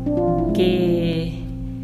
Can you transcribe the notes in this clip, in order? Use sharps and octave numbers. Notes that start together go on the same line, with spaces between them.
D4
F4
E3
E4
G#3